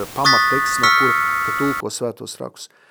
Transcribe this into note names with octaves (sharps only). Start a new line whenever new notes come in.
C#6 D#6 F#6 A6 B6
C#6 E6 F6 B6 C#7